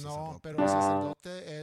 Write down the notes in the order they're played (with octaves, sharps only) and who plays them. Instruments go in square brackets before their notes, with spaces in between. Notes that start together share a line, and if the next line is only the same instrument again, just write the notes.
[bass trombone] G2 [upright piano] D4